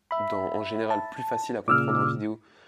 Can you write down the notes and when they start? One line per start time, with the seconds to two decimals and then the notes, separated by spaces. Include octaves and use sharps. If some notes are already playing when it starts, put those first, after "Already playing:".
0.11 E5 B5
0.90 A5
1.68 A#2 C#3 D6 E6 F6